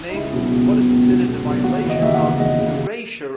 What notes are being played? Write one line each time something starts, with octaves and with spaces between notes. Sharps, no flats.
D#4
C#2 E4
B2 F#3
C#2
B2 F#3
C#2
B2 F#3
C#2
B2 F#3
D#2 F#4
C#3 E3
D#5
D#2 E5
F#5
C#3 E3
E5
D#2 D#5
C#3 E3